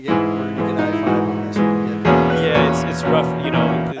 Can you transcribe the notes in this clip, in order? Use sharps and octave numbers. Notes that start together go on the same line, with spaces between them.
G#2 E3 G#3 E4
G#2 E3 G#3
D#4
E4
G#2 E3 G#3 F#4
G#2 E3 G#3
E2 B2 A#3 C#4 G#4
B4
E2 B2 A#3 C#4 C#5
E2 B2 A#3 C#4
D#4
E2 B2 A#3 C#4 E4
F#4